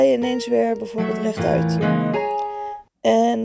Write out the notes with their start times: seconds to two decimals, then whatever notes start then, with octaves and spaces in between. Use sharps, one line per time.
0.22 A#4
0.98 F#3 A3 E5
1.36 E2 A2 E3 F4 A#4
1.81 C#3 E3 G#3 A#3 C4 D#4
2.13 G#4 C#5 G#5 A#5